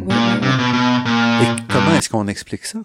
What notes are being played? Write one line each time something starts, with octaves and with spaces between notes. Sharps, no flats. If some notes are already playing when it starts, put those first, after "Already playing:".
A#2
C3
B2
B2
A#2
G2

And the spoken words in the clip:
oui, oui, oui. Et comment est-ce qu'on explique ça?